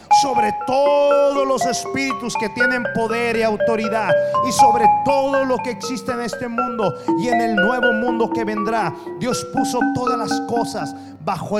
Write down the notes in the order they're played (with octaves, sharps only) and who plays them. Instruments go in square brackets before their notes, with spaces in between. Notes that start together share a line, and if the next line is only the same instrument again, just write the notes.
[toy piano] G#5
G#5
B4
F#4
B4
G4
F5
G4
C#6
A5
C5
C#5
A#4
C#5
D5
B4
D5
C6
G#5
G#5
A5
C#5
A5
A#4
A#4
C#5
B4
B4
E4
F5
C5
C5
E4
E4
G#4
F4
F4
B4
C#4
C#4
A#4
C#4
C#4
C#4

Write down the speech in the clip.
sobre todos los espíritus que tienen poder y autoridad y sobre todo lo que existe en este mundo y en el nuevo mundo que vendrá. Dios puso todas las cosas bajo